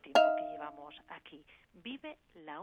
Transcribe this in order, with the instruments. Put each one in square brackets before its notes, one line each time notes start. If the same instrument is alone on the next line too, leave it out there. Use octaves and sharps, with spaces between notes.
[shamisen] D#4 E5 F5